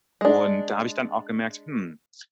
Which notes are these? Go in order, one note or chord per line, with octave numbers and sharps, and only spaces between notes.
G#3 D4